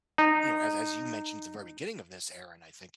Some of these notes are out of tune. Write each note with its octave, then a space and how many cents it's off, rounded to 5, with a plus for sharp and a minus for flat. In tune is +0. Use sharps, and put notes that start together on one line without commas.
D#4 -15